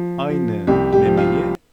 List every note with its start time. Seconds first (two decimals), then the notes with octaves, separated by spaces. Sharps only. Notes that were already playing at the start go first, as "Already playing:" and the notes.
Already playing: F3
0.29 F3
0.67 C2 G4
0.93 G4
1.05 F3
1.17 F4